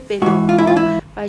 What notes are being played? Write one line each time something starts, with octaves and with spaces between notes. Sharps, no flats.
G#2 E3 F#4
F4
E4
F4
E4